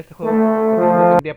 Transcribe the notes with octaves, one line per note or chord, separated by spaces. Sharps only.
A3
F3